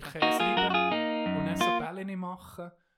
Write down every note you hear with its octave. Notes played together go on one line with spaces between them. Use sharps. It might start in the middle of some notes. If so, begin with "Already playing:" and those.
A#3 D#4 F#4
F4 G#4
F#2 F#4 A#4
F#4
F4 G#4
A#3 D#4
F#2
A#3 F4